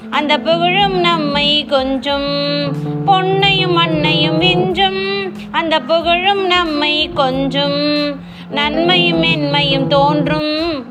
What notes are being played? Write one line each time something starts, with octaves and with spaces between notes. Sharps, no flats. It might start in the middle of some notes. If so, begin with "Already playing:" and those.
Already playing: A3
B3
B3
A3
E3
E3
F3
G#3
G#3
A3
E3
E3
D3
D3
E3
D3
E3
F3
D3
E3
E3
F3
A3
G#3
B3
A3
E4
F4
F4
E3
E3
F3
A3
C4
E3
F3
E3
D3
E3
E3
E3
F3
E3